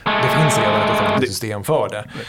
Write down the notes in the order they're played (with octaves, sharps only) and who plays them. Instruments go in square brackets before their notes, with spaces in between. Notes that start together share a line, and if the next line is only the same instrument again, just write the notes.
[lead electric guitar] G#3 A3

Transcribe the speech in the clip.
det finns redan ett offentligt system för det.